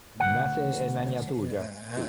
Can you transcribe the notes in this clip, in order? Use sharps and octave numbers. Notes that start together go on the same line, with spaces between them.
D2 F#5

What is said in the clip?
Nace en Añatuya.